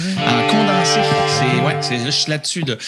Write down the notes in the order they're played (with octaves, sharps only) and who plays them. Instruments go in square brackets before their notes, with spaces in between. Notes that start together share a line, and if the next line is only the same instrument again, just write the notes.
[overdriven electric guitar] D3 D4 [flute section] G4 A4 F5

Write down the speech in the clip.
en, condensé. C'est, ouais, je suis là-dessus.